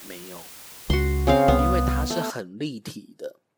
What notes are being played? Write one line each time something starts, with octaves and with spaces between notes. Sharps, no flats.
C#2 F#4 C6
C#3 C4 F5
C2 B3
A3